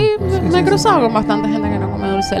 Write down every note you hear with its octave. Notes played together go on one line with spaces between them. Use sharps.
F2 B2
D4
D3 E3
D4
E2 G#2
G5